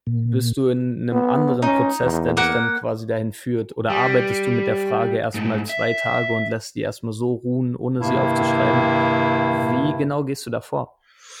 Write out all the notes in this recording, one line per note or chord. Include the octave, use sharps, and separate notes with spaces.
A#2
B3
C#4 D#4
E2
A#3 F#5
G3
G#2 A3
E5
G2 C3 D#3 A#3 E4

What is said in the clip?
bist du in einem anderen Prozess, der dich dann quasi dahin führt? Oder arbeitest du mit der Frage erstmal zwei Tage und lässt die erstmal so ruhen, ohne sie aufzuschreiben? Wie genau gehst du da vor?